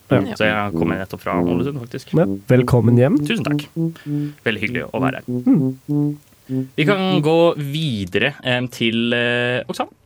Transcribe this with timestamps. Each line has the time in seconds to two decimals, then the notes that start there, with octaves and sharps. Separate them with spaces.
0.11 G2
0.41 F2
0.72 E2
1.33 F2
2.23 G2
2.54 B2
2.84 C3
3.16 D3
3.46 D3
3.76 E3
4.07 D3
4.68 B2
4.98 C3
5.28 B2
5.58 C3
5.89 D3
6.50 C3
6.81 D3
7.10 D3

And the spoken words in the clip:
Ja. Så jeg kommer nettopp fra Ålesund, faktisk. Ja. Velkommen hjem. Tusen takk. Veldig hyggelig å være her. Mm. Vi kan gå videre um, til uh, Oksan.